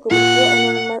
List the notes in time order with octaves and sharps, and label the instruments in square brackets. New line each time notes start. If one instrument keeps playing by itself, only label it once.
[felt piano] A#2 [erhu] F#5